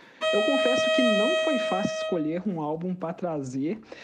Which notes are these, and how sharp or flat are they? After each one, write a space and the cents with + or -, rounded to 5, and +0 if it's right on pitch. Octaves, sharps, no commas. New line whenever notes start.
D#5 +35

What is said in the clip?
Eu confesso que não foi fácil escolher um álbum para trazer